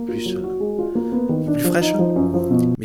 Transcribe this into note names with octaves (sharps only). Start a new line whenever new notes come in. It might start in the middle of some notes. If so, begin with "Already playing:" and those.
Already playing: A#3
F4
F#3
F#4
G#3
F4
A#3
B3
D#3
D4
F3
D#4
F3
F#2
F3
B2